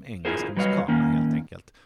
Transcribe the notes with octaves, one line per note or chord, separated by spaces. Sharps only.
E4 F4 G#4 A#4 C5
F#3 G3 B4 C#5 D#5 F5
D#3 A#3 C#4